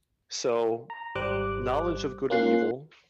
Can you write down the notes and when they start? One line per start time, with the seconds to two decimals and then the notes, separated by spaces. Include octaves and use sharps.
0.90 A#5
1.15 G#1 G3 C5 D6 F#6
2.30 A#3 C#4 F4 F#6 C7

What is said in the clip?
So, knowledge of good and evil